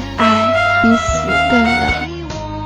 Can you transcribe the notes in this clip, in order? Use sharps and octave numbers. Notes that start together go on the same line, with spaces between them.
E5
F5
E5
F5
F#5